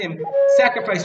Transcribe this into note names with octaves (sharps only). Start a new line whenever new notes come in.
A#4
G#5
C#5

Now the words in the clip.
him, sacrifice